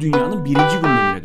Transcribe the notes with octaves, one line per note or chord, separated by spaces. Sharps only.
B3
G4 G#4 B4
A3 G4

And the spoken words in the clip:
dünyanın birinci gündemine